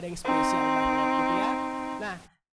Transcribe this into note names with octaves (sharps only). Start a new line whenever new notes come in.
C4 D#4